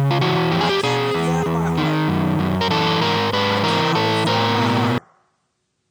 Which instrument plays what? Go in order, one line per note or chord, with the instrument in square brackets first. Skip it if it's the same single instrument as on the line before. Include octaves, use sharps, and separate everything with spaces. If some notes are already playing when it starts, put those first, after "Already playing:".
Already playing: [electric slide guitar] C#3
F4
E3 F#4
F2 G4
G#4
G4
B2 G#4
E2
E2
D#3
F#2
F#2
A#4
E3 A4
G#2 A#4
G#2 B4
E3 A#4
A2 A4
A2 A#4
B2